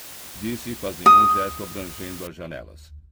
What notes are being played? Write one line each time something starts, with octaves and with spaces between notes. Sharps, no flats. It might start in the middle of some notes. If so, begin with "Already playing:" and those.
D#6